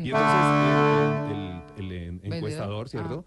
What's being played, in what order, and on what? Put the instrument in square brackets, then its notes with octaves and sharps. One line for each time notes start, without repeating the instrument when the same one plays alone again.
[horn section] D3 A3